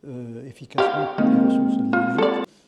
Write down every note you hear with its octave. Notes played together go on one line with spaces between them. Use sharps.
G4 F5
D#3 G#3 A#3 C4
F4
A4 D5